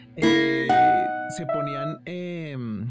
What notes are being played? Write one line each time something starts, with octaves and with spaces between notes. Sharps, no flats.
A#3 E4 A#6 C7
D#4 F#5
E5